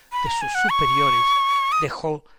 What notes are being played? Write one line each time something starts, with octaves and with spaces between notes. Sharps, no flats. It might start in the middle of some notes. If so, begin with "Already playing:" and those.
B5
A#5
G#5
F#5
C#6
D#6